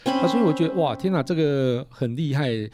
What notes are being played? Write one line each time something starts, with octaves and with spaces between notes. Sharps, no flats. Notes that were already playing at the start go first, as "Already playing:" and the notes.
C4 C#4 C5 B5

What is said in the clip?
啊？所以我觉得，哇，天哪，这个很厉害，